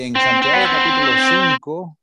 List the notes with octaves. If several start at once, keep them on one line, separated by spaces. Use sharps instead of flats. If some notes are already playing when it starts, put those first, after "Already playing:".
C4
C4
B3
C4